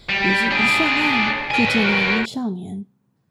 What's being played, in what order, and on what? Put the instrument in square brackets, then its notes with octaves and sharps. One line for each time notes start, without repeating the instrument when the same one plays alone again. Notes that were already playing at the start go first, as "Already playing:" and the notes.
[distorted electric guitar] G3
D4 G#4
A#4 G#5
B4 C#5
F#4 A#4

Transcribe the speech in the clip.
也是一上岸就见到一位少年。